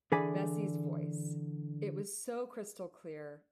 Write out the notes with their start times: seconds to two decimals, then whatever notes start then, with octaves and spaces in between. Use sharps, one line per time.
0.12 D3 E3 G#4 D5 G#5 B5